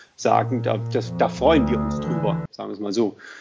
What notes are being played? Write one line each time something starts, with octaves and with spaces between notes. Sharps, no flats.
A#2
F2
D2
D3 E3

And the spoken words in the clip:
sagen, da, das, da freuen wir uns drüber, sagen wir es mal so